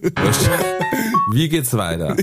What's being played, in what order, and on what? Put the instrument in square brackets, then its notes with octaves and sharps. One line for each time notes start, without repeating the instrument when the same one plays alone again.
[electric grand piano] G1 C#2 C#3
E3 C5
F#4 C#5
A5 A#6
[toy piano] C#6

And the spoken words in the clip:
Weißt du, wie geht's weiter?